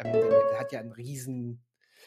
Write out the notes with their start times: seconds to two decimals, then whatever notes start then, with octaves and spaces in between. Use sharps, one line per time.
0.05 E5
0.14 A4
0.22 C5
0.31 C#5